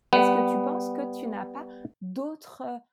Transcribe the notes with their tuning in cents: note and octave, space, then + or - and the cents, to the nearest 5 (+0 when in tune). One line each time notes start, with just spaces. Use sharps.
G3 +0 B3 +0 F#5 +30